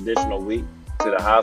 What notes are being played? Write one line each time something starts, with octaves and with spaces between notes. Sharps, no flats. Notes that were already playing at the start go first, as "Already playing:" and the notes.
C#4
D#4